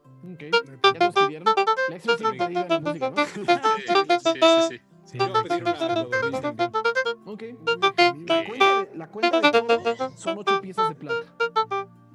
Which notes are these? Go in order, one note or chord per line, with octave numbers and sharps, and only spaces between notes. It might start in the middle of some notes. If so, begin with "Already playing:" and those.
A#4
G4
F4
G4
A4
G4
A4
C5
A#4
A4
F4
F4
E4
D4
C4
D4
F4
A4
F4
G4
F4
E4
E4
G4
A4
F4
F4
E4
F4
E4
C5
A#4
C4
D4
F4
A4
A#4
C5
A#4
A#4
G4
F4
E4
G4
F4
E4
D4
A#3
A#3
A#3
C4
E4
G4
A4
A#4
A#4
A4
G4